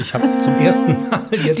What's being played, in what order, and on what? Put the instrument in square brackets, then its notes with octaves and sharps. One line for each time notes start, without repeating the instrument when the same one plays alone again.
[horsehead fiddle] A#3 C4